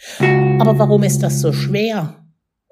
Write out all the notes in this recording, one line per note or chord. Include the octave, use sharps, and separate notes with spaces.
C#2 F#4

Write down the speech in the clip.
Aber warum ist das so schwer?